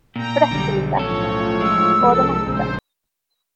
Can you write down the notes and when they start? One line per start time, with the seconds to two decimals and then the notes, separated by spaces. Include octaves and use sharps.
0.16 A#2 G5 A#5
0.51 B1 D3 G3
0.97 A2 F3 C#4 A4 C#5
1.61 G#3 E6
2.01 C2 F3 A#3 A4
2.46 A#1 C#3 C5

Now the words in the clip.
for dette livet og det neste.